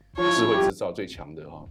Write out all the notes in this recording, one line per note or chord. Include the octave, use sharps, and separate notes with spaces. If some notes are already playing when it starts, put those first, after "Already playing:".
F3 F4 C#5
E4
C#4
E4
G3 G4